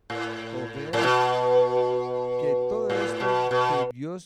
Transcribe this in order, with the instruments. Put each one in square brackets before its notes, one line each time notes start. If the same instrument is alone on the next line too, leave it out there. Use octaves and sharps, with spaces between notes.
[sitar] A2
A2
B2
A2
B2
B2